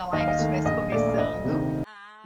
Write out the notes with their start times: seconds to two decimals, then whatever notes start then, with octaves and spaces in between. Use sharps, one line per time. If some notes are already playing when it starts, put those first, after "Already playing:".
0.13 D#2 D#5
0.20 F5
0.28 D#5
0.39 D#3 A3
0.65 A#1 D#5
0.92 A#2 A3 D5
1.08 F5
1.18 D2 D#5
1.45 C3 D#3